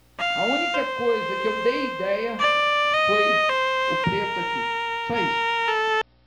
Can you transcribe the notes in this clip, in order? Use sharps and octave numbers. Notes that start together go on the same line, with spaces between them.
F5
C5
D5
D#5
C5
A#4
A#4
A4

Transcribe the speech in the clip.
A única coisa que eu dei ideia foi o preto aqui. Só isso.